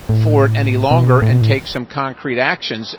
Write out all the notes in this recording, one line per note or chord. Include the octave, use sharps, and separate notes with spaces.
A2
B2
A2
B2
A2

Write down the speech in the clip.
for it any longer and take some concrete actions.